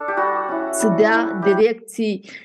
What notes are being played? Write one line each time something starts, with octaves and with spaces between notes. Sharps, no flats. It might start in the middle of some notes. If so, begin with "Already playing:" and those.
Already playing: D4 A4
G4
G3 F#4
C#4 E4
G3
C#4 E4
G3 G4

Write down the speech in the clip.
să dea direcții